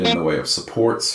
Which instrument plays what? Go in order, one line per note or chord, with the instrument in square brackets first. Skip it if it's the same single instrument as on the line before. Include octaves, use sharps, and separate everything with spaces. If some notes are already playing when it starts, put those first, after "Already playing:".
[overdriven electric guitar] A#3